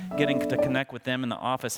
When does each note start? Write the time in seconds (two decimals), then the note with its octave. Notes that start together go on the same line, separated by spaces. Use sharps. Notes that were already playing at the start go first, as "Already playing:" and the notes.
Already playing: F#3
0.11 B3 D4 A4 D5 E5
0.58 E4 D5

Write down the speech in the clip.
getting to connect with them in the office.